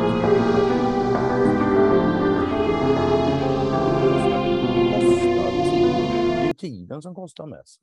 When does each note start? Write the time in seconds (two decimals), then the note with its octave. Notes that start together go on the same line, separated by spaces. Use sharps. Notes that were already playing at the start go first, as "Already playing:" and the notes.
Already playing: C2 A2 F3 A#3 G#4
0.09 A#2 G4
0.24 C2
0.39 A#3
0.54 C2 G4
0.70 B3
0.84 G3
1.00 B2
1.15 C2
1.29 B3
1.45 G#2
1.61 D4
1.76 A3
1.91 F3
2.06 G#2
2.21 D4
2.36 F2 G#4
2.51 A3
2.66 E3
2.81 C3
2.96 F2
3.11 A3
3.26 C#3 G4
3.42 C4
3.56 G#3
3.72 E3 F4
3.87 C#3
4.02 C4
4.17 C#2
4.32 C4
4.47 G3
4.63 B2 F4
4.78 C#2
4.93 C4
5.08 F#2
5.23 B3
5.38 F#3
5.53 D3
5.68 F#2
5.83 B3
5.98 D2
6.14 A3
6.29 E3